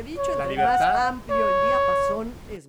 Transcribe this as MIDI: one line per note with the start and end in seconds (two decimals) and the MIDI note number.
0.18 0.51 73
0.57 1.08 78
1.30 2.15 73